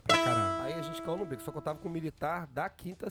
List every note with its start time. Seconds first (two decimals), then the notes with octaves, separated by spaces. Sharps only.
0.09 E4 E5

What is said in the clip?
Pra caramba. Aí a gente caiu no beco, só que eu tava com o militar da quinta